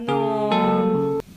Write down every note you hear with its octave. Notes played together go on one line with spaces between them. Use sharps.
C#3 G#4
F#3 A#3 A4
C#3